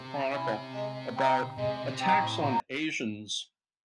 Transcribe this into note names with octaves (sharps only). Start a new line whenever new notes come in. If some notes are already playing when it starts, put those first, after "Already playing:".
Already playing: C3
C#4 E4
G#3
C4 D#4
C3 G#3
C3
C4 D#4
A2
C3 F#3